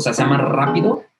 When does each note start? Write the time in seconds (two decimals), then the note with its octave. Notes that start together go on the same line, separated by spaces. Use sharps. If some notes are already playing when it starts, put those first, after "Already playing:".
0.18 E3 B3 D4 F4 F5
0.67 E3 B3 D4 G#4 G#5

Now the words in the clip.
sea, sea más rápido